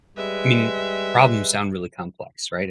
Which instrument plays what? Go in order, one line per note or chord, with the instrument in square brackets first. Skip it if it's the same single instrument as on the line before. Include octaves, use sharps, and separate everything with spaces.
[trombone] G3 [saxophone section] G#3 B4 [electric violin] E5